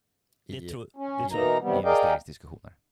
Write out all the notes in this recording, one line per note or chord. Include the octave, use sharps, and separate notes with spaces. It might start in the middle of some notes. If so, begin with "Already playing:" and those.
C#4
B2 E3 A#3 D#4 A#5
C3 D#3 E3 G3 B3
G#4 A#4 D5 D#5 F5 G5